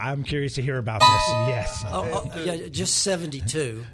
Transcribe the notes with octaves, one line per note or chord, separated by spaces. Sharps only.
D#5 A5 B5